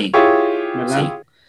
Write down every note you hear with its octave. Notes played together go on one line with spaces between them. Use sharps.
E4 F4 G4 G#4 C#5